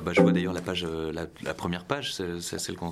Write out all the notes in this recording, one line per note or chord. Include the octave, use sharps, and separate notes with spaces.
F3 C4 D4 G4 B4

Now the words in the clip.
Bah, je vois d'ailleurs la page, euh, la, première page, c'est celle qu'on est en